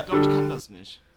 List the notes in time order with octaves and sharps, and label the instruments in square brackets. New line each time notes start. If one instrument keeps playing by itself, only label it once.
[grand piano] D3 G3 D4 A4